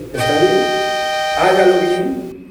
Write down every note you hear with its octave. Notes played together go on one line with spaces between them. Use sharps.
D#5 G5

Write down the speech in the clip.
Está bien. Hágalo bien